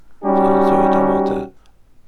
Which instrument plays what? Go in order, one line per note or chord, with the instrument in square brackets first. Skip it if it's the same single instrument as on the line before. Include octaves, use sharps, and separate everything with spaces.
[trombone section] G3 C#4 D#4 F#4 G4